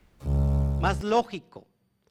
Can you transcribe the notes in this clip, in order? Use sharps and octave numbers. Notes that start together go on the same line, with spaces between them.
C#2